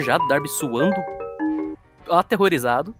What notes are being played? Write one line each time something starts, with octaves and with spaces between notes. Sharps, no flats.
G#4
B5
G#4
A#4
C#5
G5
G4
A#4
D#4
G4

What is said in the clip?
já do Darby suando, aterrorizado.